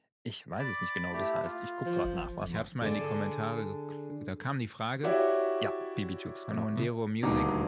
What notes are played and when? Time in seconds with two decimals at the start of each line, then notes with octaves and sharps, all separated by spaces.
0.60 D5 B5 D6
1.12 A3 E4 G4
1.44 F4
1.86 F3
2.05 G1
2.82 D3 G#4 A4
5.04 E4 F#4 G4 C#5 D5 E5
7.23 D#1 D2 D4 D#4 A#5 D6